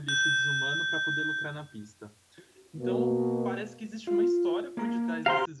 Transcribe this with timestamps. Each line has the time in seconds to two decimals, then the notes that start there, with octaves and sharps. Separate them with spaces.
0.09 G6
2.79 B2 A#3
4.07 F4
4.77 A#3 A#5
5.26 G4 C5 F5 A#5 C6